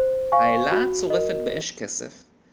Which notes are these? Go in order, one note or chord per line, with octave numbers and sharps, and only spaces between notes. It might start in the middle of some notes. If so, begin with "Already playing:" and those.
Already playing: C5
F5 G#5 C#6
F#4
A#4 D#5